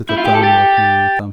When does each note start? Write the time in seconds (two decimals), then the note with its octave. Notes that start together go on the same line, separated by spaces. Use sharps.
0.09 E4 G6
0.17 F4
0.25 G4
0.34 A4
0.43 G4 A6
0.77 A6